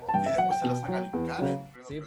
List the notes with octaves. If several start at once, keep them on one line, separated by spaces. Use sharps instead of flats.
A5
G2 G5
E5
F#3 F#5
G5
B2
F#3
E2
C#3 F#3